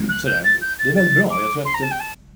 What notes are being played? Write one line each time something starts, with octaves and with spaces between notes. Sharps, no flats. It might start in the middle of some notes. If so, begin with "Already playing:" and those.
F#6
G6
A6
G6
A6
A6
D6
C6
A#5
A5
G5
A5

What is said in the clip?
Sådär. Det är väldigt bra. Jag tror att eh,